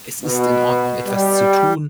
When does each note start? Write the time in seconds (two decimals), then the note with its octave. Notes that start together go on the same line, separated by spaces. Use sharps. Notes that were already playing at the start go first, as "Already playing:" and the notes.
0.24 B2
1.05 G3